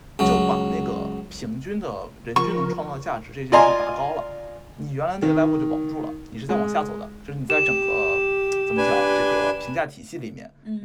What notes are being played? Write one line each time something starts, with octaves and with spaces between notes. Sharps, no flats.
C#2 F#3
F3 A#4 C#6
F4 D5 D#5 G#5 A#5 C6
D#3
G#3
G4 E7
D4 B4 G#5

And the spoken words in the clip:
就把那个平均的人均能创造的价值这件事拔高了，你原来那个 level 就保不住了，你是在往下走的，就是你在整个 怎么讲这个评价体系里面，嗯。